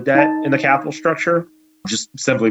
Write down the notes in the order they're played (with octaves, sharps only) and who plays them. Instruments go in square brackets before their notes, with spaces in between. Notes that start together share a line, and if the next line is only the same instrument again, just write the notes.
[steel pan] D#4 A5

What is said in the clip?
debt in the capital structure, just simply